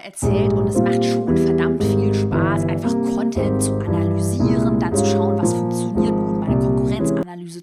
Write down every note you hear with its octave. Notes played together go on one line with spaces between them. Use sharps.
A#1 G#2 G3
A#2 G3 C4 F4
E2 E3 G3
G#1 G#2 G3
G1 G2 E3
C3 G3 A#3
G#1 G#2 G3 C4 G4
G2 E3 G3
C2 A#2 G#3 E4
G#2 G3 C#4 F4
A#2 F3 A#3
G#1 G#2 F3
C2 A#2 G3
C3 E3 G#3 C#4